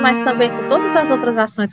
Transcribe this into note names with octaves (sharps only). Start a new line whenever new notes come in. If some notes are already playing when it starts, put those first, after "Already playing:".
Already playing: A#3
D#3 G3 A#3
D#4